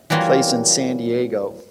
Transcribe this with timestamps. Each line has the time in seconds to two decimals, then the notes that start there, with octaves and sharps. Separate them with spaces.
0.10 E3 F#3 G3 A#3 F4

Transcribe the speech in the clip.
place in San Diego.